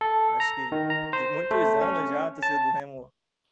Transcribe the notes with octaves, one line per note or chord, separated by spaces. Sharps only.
A4
A#5
D#3
A#5
C5
A3
C#4
A5